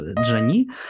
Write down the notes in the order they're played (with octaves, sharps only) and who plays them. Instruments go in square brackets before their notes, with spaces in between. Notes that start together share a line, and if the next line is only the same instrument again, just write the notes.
[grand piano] D#5